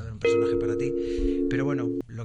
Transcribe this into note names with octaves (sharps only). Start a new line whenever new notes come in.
C#4 F4 A4 A#4
C#4 F4 A4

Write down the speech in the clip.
haber un personaje para ti. Pero bueno, lo